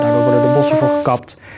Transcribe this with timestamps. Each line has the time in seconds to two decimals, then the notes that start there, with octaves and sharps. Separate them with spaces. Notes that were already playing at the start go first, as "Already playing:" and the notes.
Already playing: D4
0.70 D#4
0.81 D4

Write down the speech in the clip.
Daardoor worden er bossen voor gekapt,